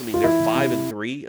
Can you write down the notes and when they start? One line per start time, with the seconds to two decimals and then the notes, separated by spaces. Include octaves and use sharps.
0.14 F4
0.24 E3 E4
0.40 E3
0.55 C3
0.70 C3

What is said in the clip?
I mean, they're five and three.